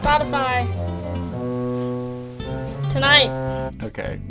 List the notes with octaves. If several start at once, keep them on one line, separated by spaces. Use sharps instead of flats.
B2
F#2
F2
F2
B2
C3
C#3
C3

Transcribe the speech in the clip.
Spotify. Tonight. okay.